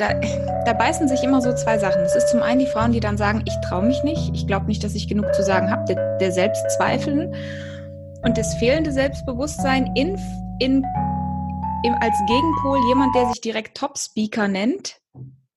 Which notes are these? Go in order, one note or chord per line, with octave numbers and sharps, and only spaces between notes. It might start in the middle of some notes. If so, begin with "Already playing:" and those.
E2 B2 F#3 C#4 D5
C#5
F#5
E5
F#5
D5
E1 D2 D3 C#5
D5
D5
D5
E2 B2 G#3
E5
D5
E2 C#3 E3 B3
C#5
D5
G#2 G#3 D4 E5
C#5
E5
C#5
F#2 D3 G#3 D4
E1 D2 C#3 E3 E5
A1 A2 F#3 F#5
F#5
E2 D3 F#3 B3 G#5
A5
G#5
G#5
G#1 G#2 F#3 B5
C#6
B5
A5
F#5